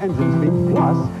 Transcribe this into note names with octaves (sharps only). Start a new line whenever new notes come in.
C3 E3
C2 F3
C3 E3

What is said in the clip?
engine speed, plus